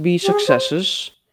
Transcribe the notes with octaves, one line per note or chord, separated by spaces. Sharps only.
G4
G#4
C5